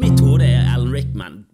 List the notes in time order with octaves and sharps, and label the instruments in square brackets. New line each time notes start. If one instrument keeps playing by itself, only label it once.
[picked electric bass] D2 C3 F3 C4